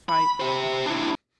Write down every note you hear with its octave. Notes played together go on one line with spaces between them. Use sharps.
B5
G4 C5
D4 E4